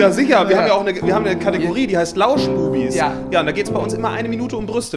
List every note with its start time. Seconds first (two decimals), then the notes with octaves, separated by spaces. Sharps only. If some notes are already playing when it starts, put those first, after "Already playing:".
Already playing: E3 G3 A#3
1.02 E2 E3 A#3 F4 A4
2.34 D2 C3 G3 C4
3.66 A2 F3 A3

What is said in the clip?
Ja, sicher. Wir Ja. haben ja auch eine, wir haben eine Kategorie, die heißt Lauschbubis. Ja. Ja, und da geht es bei uns immer eine Minute um Brüste.